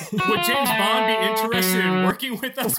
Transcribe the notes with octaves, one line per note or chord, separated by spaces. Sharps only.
F#4
F4
C#4
B3
A3
F#3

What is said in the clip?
would James Bond be interested in working with us?